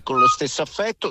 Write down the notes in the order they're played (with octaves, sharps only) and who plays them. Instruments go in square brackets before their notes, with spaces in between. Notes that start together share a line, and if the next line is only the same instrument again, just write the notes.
[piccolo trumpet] D#6